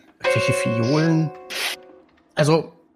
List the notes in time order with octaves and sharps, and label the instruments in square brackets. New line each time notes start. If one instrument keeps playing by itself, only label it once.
[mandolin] F#4 C5 C#5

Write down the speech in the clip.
irgendwelche Fiolen. Also,